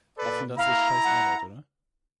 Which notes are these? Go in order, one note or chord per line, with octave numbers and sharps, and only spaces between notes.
A4 B4 D5
E4 F5 A#5
F#5